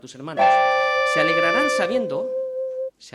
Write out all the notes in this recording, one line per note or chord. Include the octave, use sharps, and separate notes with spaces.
C5 D5 E5 G5 A5